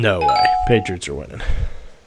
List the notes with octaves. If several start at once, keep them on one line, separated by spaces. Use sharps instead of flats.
G#5
E6
F#5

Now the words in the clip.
No way, Patriots are winning.